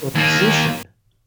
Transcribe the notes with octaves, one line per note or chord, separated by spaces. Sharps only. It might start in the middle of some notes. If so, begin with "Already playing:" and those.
D#2 A#3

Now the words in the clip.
Or position